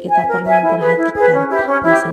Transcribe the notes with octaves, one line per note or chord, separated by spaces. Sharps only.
E5 G#5
A#4
E5 G#5
E4
G#4 B4
E4
G#4 B4
C#4
E4 G4
C#4
E4 G4